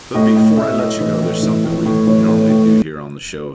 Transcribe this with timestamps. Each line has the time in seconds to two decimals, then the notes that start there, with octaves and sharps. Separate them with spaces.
0.14 A2 D#5
0.36 A2 D#5
0.57 A2 E5
0.79 A2 D#5
1.01 E3
1.22 A2
1.43 E3
1.64 A2
1.85 A2
2.07 E3 C#5
2.28 A2
2.50 A2